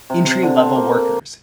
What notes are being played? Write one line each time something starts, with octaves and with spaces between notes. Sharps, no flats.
C3
C3
D3
C4
A#3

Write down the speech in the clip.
entry level workers.